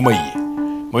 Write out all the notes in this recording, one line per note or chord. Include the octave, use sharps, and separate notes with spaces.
F#5
G#4 G#5
D4
D4